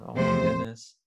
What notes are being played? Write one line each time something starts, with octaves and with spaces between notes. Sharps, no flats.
E2 C3 F3 A3 C5